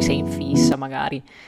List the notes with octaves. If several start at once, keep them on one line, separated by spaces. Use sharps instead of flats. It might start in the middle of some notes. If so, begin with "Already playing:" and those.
Already playing: F#2 C#3 E3 B3
C#3 E3 B3